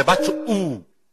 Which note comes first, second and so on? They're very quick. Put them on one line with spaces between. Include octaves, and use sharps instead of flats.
B4 C#5 D5 D#4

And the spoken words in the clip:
او